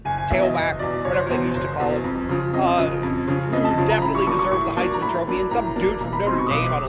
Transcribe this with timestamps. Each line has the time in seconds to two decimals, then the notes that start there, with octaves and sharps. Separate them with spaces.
0.05 F#1 G#5
0.18 G#5
0.30 E2 B2 E5
0.42 D#5
0.55 F#1 D#5
0.79 E2 B2 D5
1.05 F#1 C#5
1.13 C5
1.20 C#5
1.29 E2 B2 C5
1.55 F#1 C5
1.79 E2 B2
2.04 F2
2.29 C#3 F3
2.53 F2 D#5
2.78 C#3 F3
3.03 F2
3.28 C#3 F3
3.53 F2 D#5
3.65 A5
3.78 C#3 F3
3.90 A#5
4.02 A2 B5
4.15 C#6
4.27 F#3 A#3 D4 C#6
4.39 C#6
4.51 A2 C#6
4.77 F#3 A#3 D4
4.93 A#5
5.01 A2 B5
5.27 F#3 A#3 D4
5.51 A2 A#5
5.75 F#3 A#3 D4
6.00 B1 A#5
6.13 B5
6.26 B2 G#3 C4 D#4 C6
6.38 C#6
6.47 D#6
6.50 B1 D6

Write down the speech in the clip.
tailback, whatever they used to call it, uh, who definitely deserves the Heisman Trophy, and some dude from Notre Dame on a